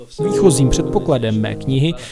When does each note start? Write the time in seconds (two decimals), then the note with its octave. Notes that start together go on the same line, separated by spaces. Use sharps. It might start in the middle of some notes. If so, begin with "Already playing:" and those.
0.19 F2 C3 D#3 G#4
1.29 G#2 D#3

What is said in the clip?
Výchozím předpokladem mé knihy